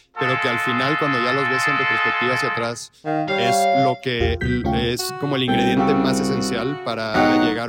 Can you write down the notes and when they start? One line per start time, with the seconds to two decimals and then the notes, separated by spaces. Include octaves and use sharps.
0.16 G#3 F4 G#4 A4
3.05 D#3 F5
3.28 G3 C#5 F5
4.20 B1 E2 F4 G4
4.41 D2 B2 F#3 F#4 G6 B6
4.64 D2 C3 A3 C#4 F4 G5
4.99 F#4
5.48 C2 A3 G5
5.77 C#3 F#4 G4 A4
7.14 B1 F#3 D#4 G4 F#5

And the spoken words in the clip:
pero que al final cuando ya los ves en retrospectiva hacia atrás, es lo que es como el ingrediente más esencial para llegar